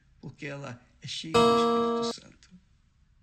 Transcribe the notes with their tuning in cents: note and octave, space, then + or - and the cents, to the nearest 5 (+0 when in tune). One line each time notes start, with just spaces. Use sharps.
A#3 +0 E4 +0